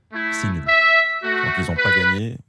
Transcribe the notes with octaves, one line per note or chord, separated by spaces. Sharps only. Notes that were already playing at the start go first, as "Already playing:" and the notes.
A3 E4
E5
A3 F#4
B4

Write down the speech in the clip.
six nuls. Donc ils n'ont pas gagné.